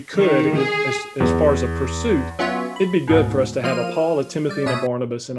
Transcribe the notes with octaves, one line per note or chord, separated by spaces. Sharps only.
D#3
G#4
E2
F#3 B3 C#4 F4 C#5 E5
B5
D2 G#2 B2
F3 A#3 F4 F6 D#7
G3 D5
B2 C#5 E5 D#6 D#7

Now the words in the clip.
could, as, as, as far as a pursuit, it'd be good for us to have a Paul, a Timothy, and a Barnabas in